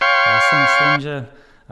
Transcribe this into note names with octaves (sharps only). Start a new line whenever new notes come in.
C#5 F5 G5 C6 C#6